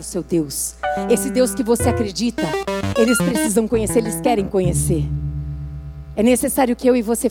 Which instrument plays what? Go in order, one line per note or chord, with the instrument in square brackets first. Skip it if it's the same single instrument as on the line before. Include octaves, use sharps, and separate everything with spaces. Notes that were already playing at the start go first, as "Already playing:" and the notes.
[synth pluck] D5 F#5 [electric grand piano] F#6
[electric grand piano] G3
[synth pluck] F2 A#2 [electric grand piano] F4 B4
[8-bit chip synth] D#4
G4
G3
G2
C#5
F6
F3
D#4
[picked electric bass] A#1
E3
E3
D4
D2
[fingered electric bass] C#2 D3